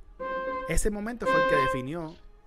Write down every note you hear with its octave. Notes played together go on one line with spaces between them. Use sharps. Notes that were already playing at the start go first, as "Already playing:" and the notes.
C5
C5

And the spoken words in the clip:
Ese momento fue el que definió